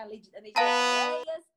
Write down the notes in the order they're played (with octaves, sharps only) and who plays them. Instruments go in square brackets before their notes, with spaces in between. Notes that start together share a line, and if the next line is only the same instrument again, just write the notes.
[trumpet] B3 [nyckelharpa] B4 [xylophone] F5 A5 A#5